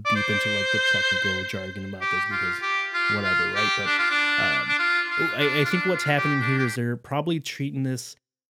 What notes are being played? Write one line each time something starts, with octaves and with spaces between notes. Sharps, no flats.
D5
C5
G4
F4
G4
F4
F4
G4
D4
F4
D4
D4
F4
F4
D4
F4
D4
F4
G4
D4
G4